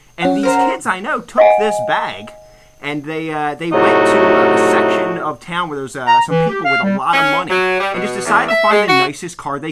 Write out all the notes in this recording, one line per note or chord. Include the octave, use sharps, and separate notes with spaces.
C#4 F#5
A#4 C5 A#5
D#5 F#5 G#5
A2 C3 F#3 A3 D#4 F#4
A#5
E3
G4
F5
G3
C#4
F#3
G3
B2
E2
E5
G#3
F#4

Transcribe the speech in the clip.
And these kids I know took this bag and they uh, they went to a, a section of town where there's uh, some people with a lot of money and just decided to find the nicest car they